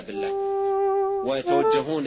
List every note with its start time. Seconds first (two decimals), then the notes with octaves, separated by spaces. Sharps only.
0.11 G4
1.45 F4
1.62 A4